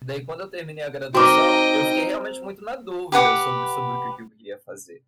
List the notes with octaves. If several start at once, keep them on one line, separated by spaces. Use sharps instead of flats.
C4 D#4 F#4 A#4 D#5 G5 D6
G4 B4 F#5 D6